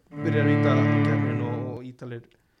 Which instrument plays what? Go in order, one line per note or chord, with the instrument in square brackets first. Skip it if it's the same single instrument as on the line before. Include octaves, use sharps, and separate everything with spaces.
[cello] A2 D3